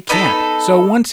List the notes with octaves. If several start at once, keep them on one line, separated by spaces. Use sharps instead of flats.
B3 D#4 A4 D#5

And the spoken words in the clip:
can't. So once